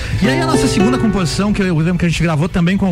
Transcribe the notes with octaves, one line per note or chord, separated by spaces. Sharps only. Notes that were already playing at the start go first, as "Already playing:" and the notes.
C3
A4
F#4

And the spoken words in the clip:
E aí a nossa segunda composição, que eu lembro que a gente gravou também com